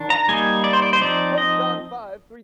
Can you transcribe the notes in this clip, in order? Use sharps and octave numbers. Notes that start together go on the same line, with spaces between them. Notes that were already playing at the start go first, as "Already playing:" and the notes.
Already playing: D#3 D4
A#5
G3 A#3 D#4 G#5
D5
C5
D5
C5
F3 C4 D#4 D5
D#5